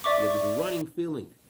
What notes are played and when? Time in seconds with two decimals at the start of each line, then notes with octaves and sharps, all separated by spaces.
0.04 D5 E5 C#6 D6